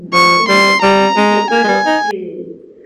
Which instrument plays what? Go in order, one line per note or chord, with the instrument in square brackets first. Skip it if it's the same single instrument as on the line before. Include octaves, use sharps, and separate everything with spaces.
[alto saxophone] F3 [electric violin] C#6
[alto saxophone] G3 [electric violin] C6
[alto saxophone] G3 [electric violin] A#5
[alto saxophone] G#3
[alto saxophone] A#3 [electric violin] G#5
[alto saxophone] G#3
G3
D#4